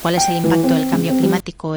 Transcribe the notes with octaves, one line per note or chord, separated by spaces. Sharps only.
G5
E3
C4
C#3
C4
G3